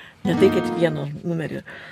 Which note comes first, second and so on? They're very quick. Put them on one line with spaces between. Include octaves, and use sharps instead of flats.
B3 A4 A#3 D#4 F4